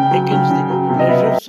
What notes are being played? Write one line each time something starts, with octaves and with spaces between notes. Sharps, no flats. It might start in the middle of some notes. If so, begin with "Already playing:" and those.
Already playing: C#3 G5
F#3
C#3
C#3
F#3
C3
D#5
B3 E5